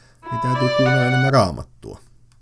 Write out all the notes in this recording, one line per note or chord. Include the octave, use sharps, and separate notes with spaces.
E4
D5
F#5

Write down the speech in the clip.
niin täytyy kuunnella enemmän raamattua.